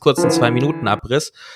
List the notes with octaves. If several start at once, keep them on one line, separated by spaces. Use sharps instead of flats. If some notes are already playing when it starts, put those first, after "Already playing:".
F3
D3 E3